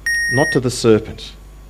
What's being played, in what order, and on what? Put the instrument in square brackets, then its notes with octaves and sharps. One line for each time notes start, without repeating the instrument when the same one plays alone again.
[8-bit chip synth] A#6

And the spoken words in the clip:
not to the serpent,